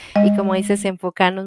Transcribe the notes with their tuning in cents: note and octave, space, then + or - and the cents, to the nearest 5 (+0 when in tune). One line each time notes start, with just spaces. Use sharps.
G#3 -30 D#5 +0